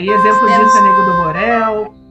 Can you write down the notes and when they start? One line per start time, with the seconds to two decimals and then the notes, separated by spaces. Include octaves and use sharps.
0.08 C5
1.34 D5
1.50 E5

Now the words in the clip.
E exemplo Temos... disso é Nego do Borel,